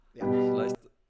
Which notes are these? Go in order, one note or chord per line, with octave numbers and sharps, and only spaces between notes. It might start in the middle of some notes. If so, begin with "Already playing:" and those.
B2 G3 B3 G4